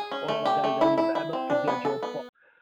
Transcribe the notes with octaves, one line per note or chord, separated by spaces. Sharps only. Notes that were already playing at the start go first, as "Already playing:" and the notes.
Already playing: G#4
C#4
A3
G4
A3
E4
E4
E4
C4
D4
B3
A4
B3